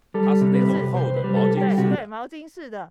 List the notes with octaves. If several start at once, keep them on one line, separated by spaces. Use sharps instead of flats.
G3 A4
C3
B4
C3
C3 C5
B4
G3
A4
G3
G4
C3 F#4